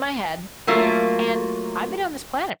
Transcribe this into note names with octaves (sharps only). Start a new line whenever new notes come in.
F#3 A3 A#3 F4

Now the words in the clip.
my head. And I've been on this planet